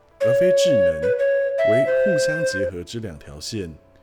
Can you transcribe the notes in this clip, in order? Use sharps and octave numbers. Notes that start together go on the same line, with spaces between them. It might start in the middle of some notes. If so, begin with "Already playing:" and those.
C#5
B4
C#5
E5
C5